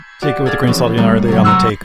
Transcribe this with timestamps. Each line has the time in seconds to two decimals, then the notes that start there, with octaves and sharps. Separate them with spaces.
0.22 F#4 G4 D5
0.46 G#4 A4 D5 F5
0.67 E3 F3 C4 C#4
0.97 G3 A3 A#3 D#4
1.28 C3 F#3
1.44 A#5 C6 C#6 E6 F#6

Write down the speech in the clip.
take it with a grain of salt. You know, are they on the take?